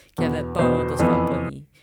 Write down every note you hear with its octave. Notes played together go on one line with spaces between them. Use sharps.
E2 B2 B3
E2 B2 B3 C5
F2 E3 B3